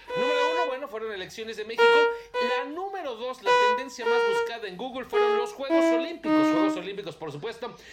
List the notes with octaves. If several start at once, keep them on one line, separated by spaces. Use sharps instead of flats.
B4
A#4
B4
B4
A#4
G#4
E4
D#4